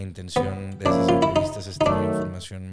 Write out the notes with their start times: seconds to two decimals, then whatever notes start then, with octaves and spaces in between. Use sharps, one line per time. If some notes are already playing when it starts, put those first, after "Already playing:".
0.36 B3
0.85 F3 A#3 C#4 D4 E4
1.09 F4
1.22 E4
1.36 D#4
1.81 D#4
1.86 D#3 F#3 A3 D4